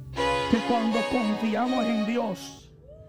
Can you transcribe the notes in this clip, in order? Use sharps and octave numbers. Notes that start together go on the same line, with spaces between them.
C#4 F4 G#4 B4
B4
B3 D#4 G#4 C#5
C#4 F#4 D#5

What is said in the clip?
que cuando confiamos en Dios